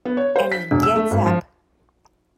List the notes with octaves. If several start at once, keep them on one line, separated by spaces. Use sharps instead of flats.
B3
C#5
C5
B6
E1
E6
A3
G#1
F3